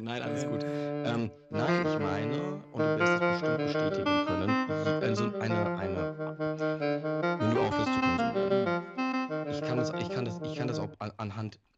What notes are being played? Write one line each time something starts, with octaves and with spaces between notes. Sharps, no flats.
D3
D#3
F3
D#3
D3
D#3
F3
F3
D#3
D3
D#3
G3
D4
D#4
C4
D#3
D#3
G3
G#3
G3
F3
F3
G3
D#3
D#3
D#3
D#3
D3
D#3
F3
D#4
G4
D4
C4
C4
A#3
G3
G3
F3
C4
C4
D#3
D3
D#3
D#3
F3
G3
F3
D#3
D3
D#3